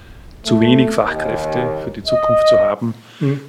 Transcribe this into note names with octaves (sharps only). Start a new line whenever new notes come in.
A3
D#2
D#5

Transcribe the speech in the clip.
zu wenig Fachkräfte für die Zukunft zu haben, mhm.